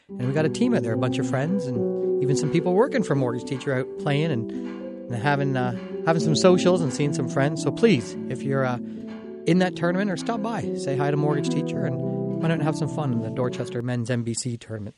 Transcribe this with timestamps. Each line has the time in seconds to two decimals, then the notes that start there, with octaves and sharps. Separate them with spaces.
0.09 G3
0.36 B2
0.64 B2
0.92 C4
1.20 B3
1.47 B4
1.75 F#3
2.03 F#4
2.31 B3
2.58 A4
2.86 F#3
3.14 D4
3.42 B3
3.69 G4
3.97 G3
4.25 E4
4.53 B3
4.81 C5
5.08 G3
5.35 F#4
5.63 F#3
5.91 G4
6.18 A2
6.46 C4
6.75 B3
7.02 E3
7.29 E3
7.58 D4
7.85 F#3
8.13 A2
8.40 A2
8.69 B3
8.96 A3
9.23 F#4
9.51 E3
9.79 C4
10.07 C4
10.35 C5
10.62 F#3
10.90 F#4
11.18 E3
11.45 B3
11.73 C3
12.02 G3
12.28 E3
12.57 D4
12.84 C3
13.12 A3
13.40 F#3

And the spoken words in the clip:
And we got a team out there, a bunch of friends, and even some people working for Mortgage Teacher out playing and, and having uh, having some socials and seeing some friends. So please, if you're uh, in that tournament or stop by, say hi to Mortgage Teacher and come on out and have some fun in the Dorchester Men's NBC tournament.